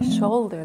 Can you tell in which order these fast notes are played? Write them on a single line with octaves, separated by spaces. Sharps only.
B3 C4 F3 A3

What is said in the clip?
shoulder